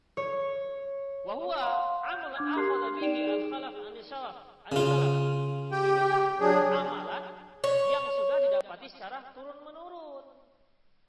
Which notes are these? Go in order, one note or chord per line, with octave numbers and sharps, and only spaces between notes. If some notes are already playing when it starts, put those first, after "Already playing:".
C#5
F5 F#5 C6
G6
D4 D6 F6 G#6
G4 A#4 C6 F#6 G#6 C7
D#4 D5 G5 D7 E7 F7
G#4
C#3 F4
G4 G5
F#3 D4 G#4
C#5